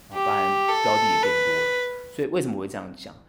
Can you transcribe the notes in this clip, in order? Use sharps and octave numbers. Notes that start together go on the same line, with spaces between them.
G4
A4
B4